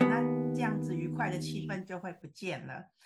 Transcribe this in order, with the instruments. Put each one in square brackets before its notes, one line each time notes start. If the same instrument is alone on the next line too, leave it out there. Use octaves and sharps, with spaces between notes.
[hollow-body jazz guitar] D#2 B3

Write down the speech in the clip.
那这样子愉快的气氛就会不见了，